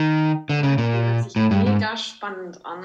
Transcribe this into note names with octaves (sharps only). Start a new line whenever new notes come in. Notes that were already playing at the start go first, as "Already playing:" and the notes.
Already playing: D#3
D3
C#3
A#2
A2
G2
G#2